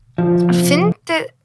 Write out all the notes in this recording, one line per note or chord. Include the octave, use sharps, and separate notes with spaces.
F3
C3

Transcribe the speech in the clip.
Og fyndið